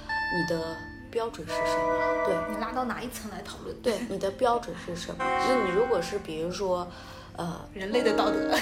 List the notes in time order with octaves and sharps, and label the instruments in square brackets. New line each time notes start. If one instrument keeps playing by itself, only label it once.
[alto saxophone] A5
[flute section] D#4 B4 E5 D6
[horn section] C4 F#4
[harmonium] C#4 D#4 A#4 C#5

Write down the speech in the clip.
你的标准是什么？对你拉到哪一层来讨论？对，你的标准是什么？那你如果是比如说。呃，人类的道德，